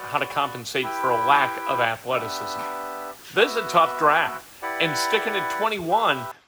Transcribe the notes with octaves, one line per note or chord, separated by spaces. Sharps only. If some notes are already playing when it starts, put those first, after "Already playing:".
Already playing: F#4 B4 D5 F#5
E4 G4 B4 E5 G5
B3 D4 G4 B4 E5
B3 F#4 B4 E5
E4 G4 B4 D5 F#5
G4 B4 E5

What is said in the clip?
how to compensate for a lack of athleticism. This is a tough draft. And sticking at 21